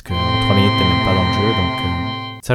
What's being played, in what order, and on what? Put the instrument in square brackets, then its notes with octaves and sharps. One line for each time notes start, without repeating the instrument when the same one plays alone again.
[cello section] A2 C3 [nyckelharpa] G5 C6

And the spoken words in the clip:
qu'en 3 minutes tu n'es même pas dans le jeu. Donc euh, ça